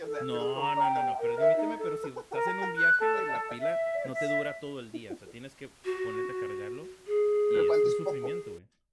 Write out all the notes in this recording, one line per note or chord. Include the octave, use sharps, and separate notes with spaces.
A4
G#4
A#5
G5
A#4
E5
D#4
A4
A#4
F#6
A4
E5
E5
F#4
G#4